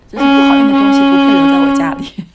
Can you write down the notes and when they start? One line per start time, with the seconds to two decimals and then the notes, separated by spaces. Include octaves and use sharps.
0.18 C#4
0.73 C#4